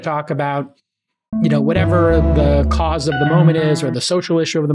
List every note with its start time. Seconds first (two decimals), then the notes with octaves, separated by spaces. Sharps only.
1.33 A3
1.76 G2 E3
2.10 D2
3.12 F#5
3.26 D#3
3.57 E3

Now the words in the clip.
talk about, you know, whatever the cause of the moment is or the social issue of the